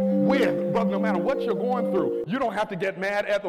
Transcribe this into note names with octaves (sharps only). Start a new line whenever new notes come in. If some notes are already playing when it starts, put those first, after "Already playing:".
Already playing: G3 C5
D4
F4
G3
G3
D4
F4
C5
G3 A#4
G3 D5
D4 C5
F4 A#4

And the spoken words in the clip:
with. Brother, no matter what you're going through, you don't have to get mad at the